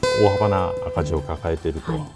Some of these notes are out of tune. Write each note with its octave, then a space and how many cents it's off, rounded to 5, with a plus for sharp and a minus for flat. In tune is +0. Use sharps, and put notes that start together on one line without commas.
B4 +45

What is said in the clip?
大幅な赤字を抱えていると、はい。